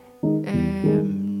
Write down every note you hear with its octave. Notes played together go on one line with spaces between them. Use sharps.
D#3 G#3 D#4
E2
D#3 G#3 D#4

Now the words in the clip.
Øh,